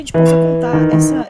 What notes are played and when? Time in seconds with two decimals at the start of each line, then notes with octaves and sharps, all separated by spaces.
0.14 E3
0.73 D#3
0.93 D#3